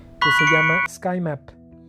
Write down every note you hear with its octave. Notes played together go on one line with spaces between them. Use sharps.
B5 C#6 F#6 B6
D7
C#6 C#7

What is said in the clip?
que se llama SkyMap.